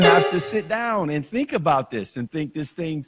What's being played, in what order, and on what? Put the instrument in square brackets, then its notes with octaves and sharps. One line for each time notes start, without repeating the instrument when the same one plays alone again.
[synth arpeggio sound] G4 G#4 C#5 F5